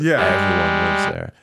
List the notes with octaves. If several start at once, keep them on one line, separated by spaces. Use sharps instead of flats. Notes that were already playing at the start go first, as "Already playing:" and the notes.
G3 G#3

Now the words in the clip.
Yeah. Everyone moves there.